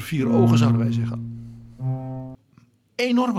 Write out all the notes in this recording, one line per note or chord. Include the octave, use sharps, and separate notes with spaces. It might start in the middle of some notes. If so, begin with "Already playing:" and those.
A#2
C3